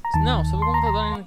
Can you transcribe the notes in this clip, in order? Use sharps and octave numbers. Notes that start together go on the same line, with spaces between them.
A#5
D#2 D#3 A5
C6
A#5
A#5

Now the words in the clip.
Não, sobre o computador ainda.